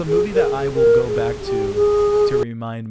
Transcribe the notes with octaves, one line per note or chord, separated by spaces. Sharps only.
G#4
A#4
G#4
G#4
A#4
G#4
G4
G#4